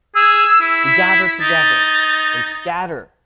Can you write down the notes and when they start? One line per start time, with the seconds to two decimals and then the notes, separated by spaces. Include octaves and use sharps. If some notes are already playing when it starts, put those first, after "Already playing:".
0.15 G#4 E6
0.61 E4
0.83 B6
1.40 D#4 A6